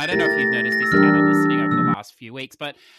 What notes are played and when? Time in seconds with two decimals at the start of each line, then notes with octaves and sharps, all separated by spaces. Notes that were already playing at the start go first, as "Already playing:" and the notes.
0.01 A6
0.12 A3 E4 G4 A#4 A#6
0.25 A6
0.38 A#6
0.52 A#6
0.72 A#6
0.82 E6
0.92 E3 G3 D4 G4 A#4 F6
1.71 C3 F3 A#3 E6